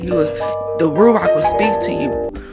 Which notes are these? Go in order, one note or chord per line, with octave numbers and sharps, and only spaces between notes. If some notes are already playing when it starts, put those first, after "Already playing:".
A#4 D5
D#5 G#5 B5 D6
A#4
D#5 G#5 B5 D6
F4 D#5
G#5
A#4 D5
A5
F4
A#4 D5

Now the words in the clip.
You was the Ruach will speak to you